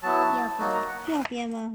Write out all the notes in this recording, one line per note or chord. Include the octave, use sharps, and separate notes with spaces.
F#3 B3 E4 A5
F#3 A#3 D#4 F#4
A#5
F#5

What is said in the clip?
右边。右边吗？